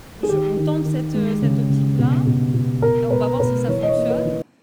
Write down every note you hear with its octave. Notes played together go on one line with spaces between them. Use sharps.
G#4
D#3 G4
D#3
D#3
G#3
C#3
C#3
B2
B2
B2
B2 A#4
B2 B4
B2 B4
E3 C#5
D#5
C#5
A#3
B4
E3